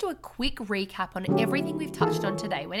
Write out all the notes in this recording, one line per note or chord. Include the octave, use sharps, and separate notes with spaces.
D3 F#3 A3 C#4 G4
E4
D#3 E3 F4 G#4 A4
C#5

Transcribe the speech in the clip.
do a quick recap on everything we've touched on today when